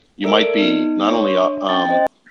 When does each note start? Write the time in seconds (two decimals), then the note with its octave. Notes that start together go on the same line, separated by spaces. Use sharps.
0.24 A4 A#4 D5 E5 E6 D7
0.58 B3 D#4
1.08 C#5 C6 C#6
1.25 D4
1.69 C#4 G5 A5 A6
1.87 C5 D#5 G5